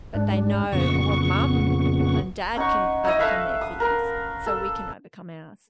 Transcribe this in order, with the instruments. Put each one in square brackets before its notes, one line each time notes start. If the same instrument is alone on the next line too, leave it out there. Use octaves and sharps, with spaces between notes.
[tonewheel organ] G#2 D4
F2 A#2 C#3 B3 C#6
[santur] C#4 D#4 F#5 C#6
D#4 E4 D#5
A4 B4 E5 F5
D#6
A#4 B4
A4